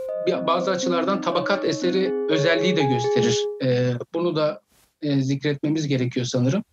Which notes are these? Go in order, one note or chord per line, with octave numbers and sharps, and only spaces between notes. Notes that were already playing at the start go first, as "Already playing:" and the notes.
Already playing: C5
D#5
C4
C5
C4
D#4
C#5
D#4
C4
G#4
C#5
G#4
G#5
G#4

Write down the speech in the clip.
Bazı açılardan tabakat eseri özelliği de gösterir. E, bunu da e, zikretmemiz gerekiyor sanırım